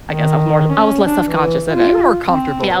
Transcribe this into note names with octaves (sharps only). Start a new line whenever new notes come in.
D#3
C#4
D4
E3
F4
C4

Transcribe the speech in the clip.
I guess I was more, I was less self conscious in it. You were more comfortable. Yeah, I